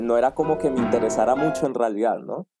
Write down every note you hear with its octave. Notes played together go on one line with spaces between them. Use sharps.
F#2 B4
D2 A2 D#3
C3 A#4
C3 F5 G#5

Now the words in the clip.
No era como que me interesara mucho en realidad, ¿no?